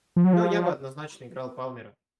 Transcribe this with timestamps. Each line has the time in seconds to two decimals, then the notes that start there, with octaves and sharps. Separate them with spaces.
0.16 F3
0.25 F#3
0.33 F3